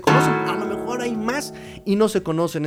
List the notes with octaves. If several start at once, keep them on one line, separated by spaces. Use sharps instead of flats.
A2 D#3 F#3 C#4 A4